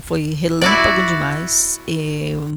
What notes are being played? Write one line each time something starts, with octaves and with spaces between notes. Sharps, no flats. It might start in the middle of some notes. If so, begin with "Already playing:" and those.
E4 F#4 D5